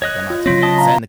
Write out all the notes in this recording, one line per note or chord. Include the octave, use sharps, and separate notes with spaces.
C#5 D#5 F#6
F4
C#3 F#3 C4 F4 C#5 A#6
D#5 A5 D#6
F5 A#5